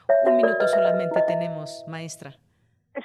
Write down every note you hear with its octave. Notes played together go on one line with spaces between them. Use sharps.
C#5 E5
F#4 E5
A#4 D5
B4 D#5
B4 E5
D#5
B4
E4 D#5
E4 E5